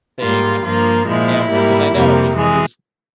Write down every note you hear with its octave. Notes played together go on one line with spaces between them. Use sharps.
G#2 G3 A#3 F4
G2 F3 A#3 F4
A#2 F3 G#3 E4
G#2 G3 A#3
F2 C3 G3 A#3
E3 G#3 G#4